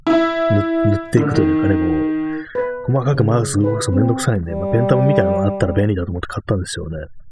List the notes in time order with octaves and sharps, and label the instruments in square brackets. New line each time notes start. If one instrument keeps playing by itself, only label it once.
[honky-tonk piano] E4
D3
D#3
[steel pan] B4
C#3
B4
C4
[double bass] G3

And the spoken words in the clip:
う、塗っていくというかね、こう、細かくマウス動かすとめんどくさいんで、まあ、ペンタブみたいなのあったら便利だと思って買ったんですよね。